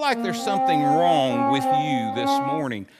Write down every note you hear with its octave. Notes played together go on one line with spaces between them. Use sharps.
A#3
C4
C#4
C4
C4
C#4